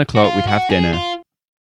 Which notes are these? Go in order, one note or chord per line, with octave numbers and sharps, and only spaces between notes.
F#4
F4
F#4
G#4
F4